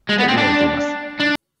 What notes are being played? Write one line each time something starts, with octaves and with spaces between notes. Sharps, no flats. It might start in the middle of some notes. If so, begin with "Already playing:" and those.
G#3
B3
C4
D4
D4